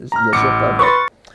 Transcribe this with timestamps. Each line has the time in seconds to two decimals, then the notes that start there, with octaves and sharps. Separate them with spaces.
0.12 A#5 F6
0.32 A1 D6 C#7
0.79 B4 C6 C#6 A6